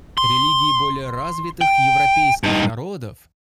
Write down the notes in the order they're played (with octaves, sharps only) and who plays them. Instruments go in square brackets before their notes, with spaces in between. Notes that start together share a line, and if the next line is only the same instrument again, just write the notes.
[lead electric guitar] C6
G5
G2 D#4